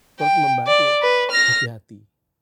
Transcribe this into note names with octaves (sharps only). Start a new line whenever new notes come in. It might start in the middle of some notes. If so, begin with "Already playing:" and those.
G5
D5
B4
F6 A#6